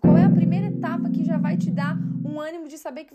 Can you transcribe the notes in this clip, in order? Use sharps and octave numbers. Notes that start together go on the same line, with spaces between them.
C3 D#3 F3 G3 A#3 C4